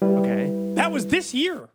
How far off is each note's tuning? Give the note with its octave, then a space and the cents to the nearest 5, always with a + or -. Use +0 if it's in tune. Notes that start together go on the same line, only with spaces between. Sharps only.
G3 +0 E4 +0 B4 +0